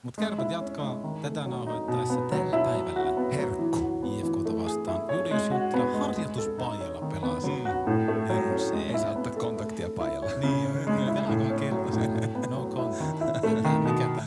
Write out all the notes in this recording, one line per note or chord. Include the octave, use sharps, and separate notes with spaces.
G#3
E4
C#4
G#3
D#3
A3
F#3
D#4
B2
B3
F#3
E4
F#3
F#4
B3
F#3
E3
F#4
B3
E3
A3
G#4
E4
C#5
G#3
F#4
B3
G#3
G#3
A4
D#4
C#5
D#3
B3
F#3
F#4
A2
A3
F#3
C#4
G#3
E4
B3
A4
A3
A4
E4
C#5
C#3
C#4
G#3
E4
A2
C#4
F#3
A2
A2
B3
F#3
E4
D#3
E4
A3
D#3
B2